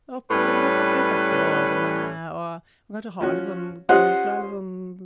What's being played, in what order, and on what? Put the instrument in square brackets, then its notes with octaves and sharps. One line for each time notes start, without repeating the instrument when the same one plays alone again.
[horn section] A2 G3 C#4 B4
[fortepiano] F3 C#4 F#4
[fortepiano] C#4 C5 D#5 [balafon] F4 G4 [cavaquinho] F#5